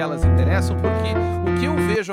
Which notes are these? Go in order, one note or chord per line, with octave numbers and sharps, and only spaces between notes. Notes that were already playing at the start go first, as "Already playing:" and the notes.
Already playing: E3
F2 B2
B2
A3
F4
F3
F3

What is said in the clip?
elas interessam, porque o que eu vejo